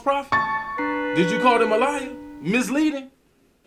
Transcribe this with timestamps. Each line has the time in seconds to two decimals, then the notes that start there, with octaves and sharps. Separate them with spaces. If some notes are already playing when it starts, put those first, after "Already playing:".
0.32 A5 C#6 A6
0.78 D4 B4 A#5 C7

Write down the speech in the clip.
prophet? Did you call them a liar? Misleading?